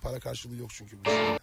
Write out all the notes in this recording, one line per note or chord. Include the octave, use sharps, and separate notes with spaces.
G2 A#2 A3 D5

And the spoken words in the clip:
Para karşılığı yok çünkü bu işin yani.